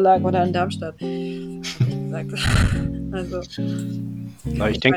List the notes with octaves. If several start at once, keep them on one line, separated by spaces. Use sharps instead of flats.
G2 D#3 G3 A#3 C#4
F3 C4 G4
C#3 G3 C#4 G4
C2 C3 F3 A#3 C#4
A#2 F3 G#3 C#4
C#2 C3 D#3 A#3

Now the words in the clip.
lag oder an Darmstadt. Also, Aber ich denke,